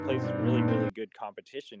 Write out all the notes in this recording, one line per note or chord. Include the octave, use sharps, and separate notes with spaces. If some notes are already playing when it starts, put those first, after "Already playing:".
Already playing: G2 D#3
B2 C4
G3
A#2 D#3
G2
C4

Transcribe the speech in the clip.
plays really, really good competition.